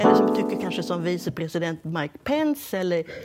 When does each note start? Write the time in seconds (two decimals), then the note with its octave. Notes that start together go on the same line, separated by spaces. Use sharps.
0.03 A3 B3 D4 F#4 G#4 A4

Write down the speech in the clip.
Eller som tycker kanske som vicepresident Mike Pence eller